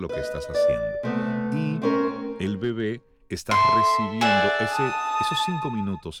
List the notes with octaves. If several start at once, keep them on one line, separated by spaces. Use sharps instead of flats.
B4 D#5
D5
C3 A3 B3
C4 C#4 A#4
A4 E5 C6
G#4 D5 E5 F#5
A5 D#6